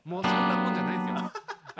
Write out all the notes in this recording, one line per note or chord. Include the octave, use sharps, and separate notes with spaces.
F#3 A#3 B3 D4 G4